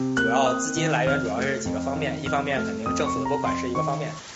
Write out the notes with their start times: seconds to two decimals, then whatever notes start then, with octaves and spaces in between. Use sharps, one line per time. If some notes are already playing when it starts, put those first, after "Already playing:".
Already playing: C3
0.17 A#3 F#6
0.46 C4 D#6
0.76 D#3
1.06 F2 F6
1.37 A3
1.66 F2
1.96 D#3
2.26 F2 F6
2.56 A3 F6
2.86 F2 D#6
3.06 C#6
3.16 C3
3.25 A#5
3.45 F2 C6
3.75 D#3 C#6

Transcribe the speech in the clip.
主要资金来源主要是几个方面，一方面肯定政府的拨款是一个方面，